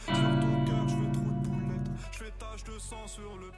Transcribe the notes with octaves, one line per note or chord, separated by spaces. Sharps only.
C2 A#2 C#3 G3 E4